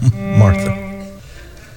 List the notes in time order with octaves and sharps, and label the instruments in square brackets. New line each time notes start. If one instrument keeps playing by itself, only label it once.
[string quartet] G3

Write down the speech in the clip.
Martha.